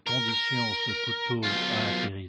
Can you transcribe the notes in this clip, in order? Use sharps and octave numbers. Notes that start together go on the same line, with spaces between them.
A#4
A#4
B1 F4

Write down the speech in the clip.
conditions ce couteau a atterri